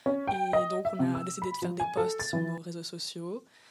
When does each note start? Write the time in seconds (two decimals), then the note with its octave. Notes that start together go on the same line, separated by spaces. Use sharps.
0.06 C#4
0.27 G5
0.53 D#5
0.85 E5
0.99 C3
1.15 E6
1.42 B5
1.62 F3
1.80 G#5
1.97 A4
2.19 A6
2.33 E3